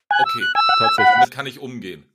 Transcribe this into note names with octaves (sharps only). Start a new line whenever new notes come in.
G#5 F#6
E6
F#6
G#5 E6
F#5
G#5
F#5 B5